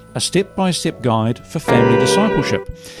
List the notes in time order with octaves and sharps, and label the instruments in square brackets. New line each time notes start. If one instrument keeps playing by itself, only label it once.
[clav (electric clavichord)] C#2 A#3 [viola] G4 B4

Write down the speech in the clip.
A Step by Step Guide for Family Discipleship.